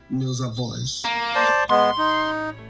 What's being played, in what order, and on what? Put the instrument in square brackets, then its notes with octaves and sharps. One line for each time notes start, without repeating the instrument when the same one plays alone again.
[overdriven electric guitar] A#3
[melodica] C5 D5 A5
[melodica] G#3 B3 [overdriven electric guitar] C6
[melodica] D#4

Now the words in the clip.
meus avós.